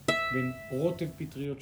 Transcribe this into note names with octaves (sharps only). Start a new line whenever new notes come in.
E5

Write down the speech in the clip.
בין רוטב פטריות